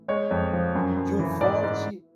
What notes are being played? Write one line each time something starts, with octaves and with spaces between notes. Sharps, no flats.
G#3 C#5
F2
F3
F#2
F#2
E3
G#2 D5
G#2